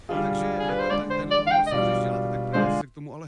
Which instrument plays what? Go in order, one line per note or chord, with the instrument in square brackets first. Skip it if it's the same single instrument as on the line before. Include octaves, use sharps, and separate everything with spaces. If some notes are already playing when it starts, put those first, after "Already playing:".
[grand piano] D3 G3 D4 F4 G#4
[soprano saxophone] G#4
B4
C5
[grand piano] D3 G#3 D4 [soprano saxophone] D5
[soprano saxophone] C5
D5
F5
G5
D#5
[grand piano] B2 G3 D4 F4 [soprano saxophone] D5
[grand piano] D3 G#3 D4 F4 G#4 [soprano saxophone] C5